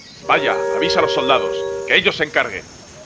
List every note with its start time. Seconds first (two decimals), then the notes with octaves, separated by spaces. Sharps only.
0.25 G4 A#4 C#5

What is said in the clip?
Vaya, avisa a los soldados, que ellos se encarguen.